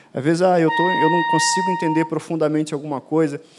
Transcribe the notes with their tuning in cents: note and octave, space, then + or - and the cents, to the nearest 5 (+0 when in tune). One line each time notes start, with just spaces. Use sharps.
A#5 -5